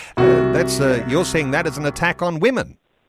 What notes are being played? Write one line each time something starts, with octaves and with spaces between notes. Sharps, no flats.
C2 F#4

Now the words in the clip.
Uh, that's you're seeing that as an attack on women.